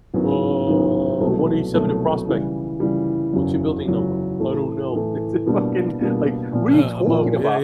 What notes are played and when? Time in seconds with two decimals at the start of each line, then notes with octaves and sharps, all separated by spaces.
0.14 A1 G#2 D#3 F#3 B3
0.67 A1 G#2 D#3 F#3 B3
1.20 C2 B2 F#3 A3
1.74 C2 B2 F#3 A3
2.27 C#3 E3 G3
2.80 C#3 E3 G3
3.33 F#1 E2 C#3 F#3
3.86 F#1 E2 C#3 F#3
4.39 A2 E3 A3
4.93 A2 E3 A3
5.46 B2 G3 A#3 D4
6.00 B2 G3 A#3 D4
6.53 A#2 F3 A#3
7.06 A#2 F3 A#3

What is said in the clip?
Uh 187 in Prospect. What's your building number? I don't know. It's a fucking like what are you Uh, talking yeah, about?